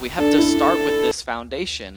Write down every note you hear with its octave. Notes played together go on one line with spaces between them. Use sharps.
D4 A4
E4